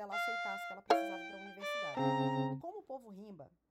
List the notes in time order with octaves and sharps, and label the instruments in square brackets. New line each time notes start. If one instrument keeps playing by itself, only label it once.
[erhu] F5
[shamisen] E4 C#5 F5 [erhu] G5
[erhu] D5
[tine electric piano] C#3 C4 [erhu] A#5